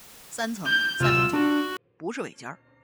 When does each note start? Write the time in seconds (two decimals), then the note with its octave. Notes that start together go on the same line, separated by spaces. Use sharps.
0.65 G6
1.00 D1 D2 C3 F4 E6
1.33 D4 F#4